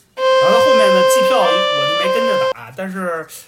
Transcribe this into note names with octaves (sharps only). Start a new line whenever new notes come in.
C5
D5
C5